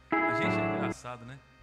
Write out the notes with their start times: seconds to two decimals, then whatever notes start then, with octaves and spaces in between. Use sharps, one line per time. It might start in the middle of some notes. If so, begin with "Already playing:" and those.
0.12 E4 G#4
0.43 A2 F#3 A3 D4